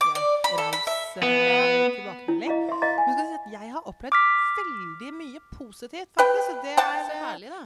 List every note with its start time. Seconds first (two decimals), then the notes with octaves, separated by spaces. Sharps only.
0.01 D6
0.15 D5
0.44 B5
0.58 A4
0.73 B5
0.87 E5
1.23 B3
2.28 E4
2.47 D#5 F5 A#5
2.69 E5 C6
2.82 D#5 F5 A#5 A6
2.98 G#5
4.12 D6 F6 B6
6.19 B4 G5
6.77 F#5 G5 A5